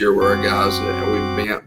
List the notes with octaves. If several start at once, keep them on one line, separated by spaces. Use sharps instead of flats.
F#2 C4 F#4 D6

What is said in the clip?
year where our guys uh, we've bent